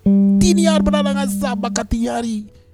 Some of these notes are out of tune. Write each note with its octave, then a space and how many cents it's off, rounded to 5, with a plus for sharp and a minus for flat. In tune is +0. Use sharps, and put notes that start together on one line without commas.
G3 +15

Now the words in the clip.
10 jaar Bradangasa, bakatiari.